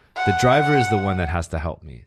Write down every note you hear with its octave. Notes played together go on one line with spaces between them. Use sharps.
F#5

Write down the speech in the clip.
the driver is the one that has to help me.